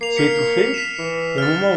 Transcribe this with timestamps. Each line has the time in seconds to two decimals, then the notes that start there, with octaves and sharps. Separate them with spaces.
0.01 A#3 C7 F7
0.17 F6 B6 C#7
0.74 B6 D#7 E7
0.99 E3
1.38 F6 A6